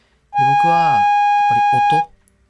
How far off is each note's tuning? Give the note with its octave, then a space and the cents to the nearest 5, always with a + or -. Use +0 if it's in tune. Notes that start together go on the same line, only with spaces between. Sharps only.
G#5 -20